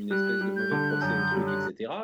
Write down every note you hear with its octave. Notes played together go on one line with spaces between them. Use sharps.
G3 F#6
G3
G6
D3
F#6
F#2 G6
G3
F#6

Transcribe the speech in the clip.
une espèce de mauvais procès au truc, etc.